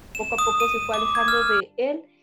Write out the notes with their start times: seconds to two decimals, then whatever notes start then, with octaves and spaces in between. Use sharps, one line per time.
0.15 E7
0.38 D#6
0.60 D#7
0.94 D6
1.15 G#6
1.28 F6